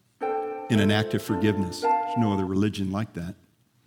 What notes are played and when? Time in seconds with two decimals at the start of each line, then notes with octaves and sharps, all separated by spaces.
0.21 D4 A4 C5 G5
0.74 F4 A4 C5 E5
1.29 D4 F4 A4
1.82 A#4 F5 A5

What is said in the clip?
in an act of forgiveness. There's no other religion like that.